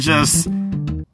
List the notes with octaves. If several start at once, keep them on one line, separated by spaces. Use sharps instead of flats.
A2
D#3
E3
G3
D3
D#2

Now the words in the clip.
just